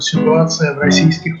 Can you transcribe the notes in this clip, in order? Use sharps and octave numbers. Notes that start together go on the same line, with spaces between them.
D#3 G#3 B3
F#2 C#3 F#3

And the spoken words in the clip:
ситуация в российских